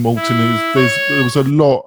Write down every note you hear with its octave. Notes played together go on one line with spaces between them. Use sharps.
E4
C#5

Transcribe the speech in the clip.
Morten, is there's there was a lot